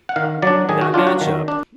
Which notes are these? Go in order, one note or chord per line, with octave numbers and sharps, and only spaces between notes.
F#5
D#3 F5
F#3 D4 D5
D#3 G#4
F#4
F#3 D4 F4
F#4
D#3
D4